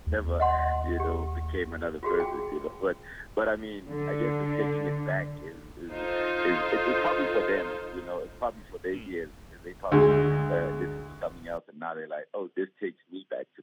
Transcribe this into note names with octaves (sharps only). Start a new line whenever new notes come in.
D#2
D#5 F#5 C6
G4
F4 F#4 G#4
G5
D3
D#4 F4 A4 C5
D2 G#3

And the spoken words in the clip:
Never, you know, became another person. You know, but but I mean, I guess the taking it back is is is it- it's probably for them. You know, it's probably for their ears because they probably uh, listen to something else and now they're like, oh, this takes me back to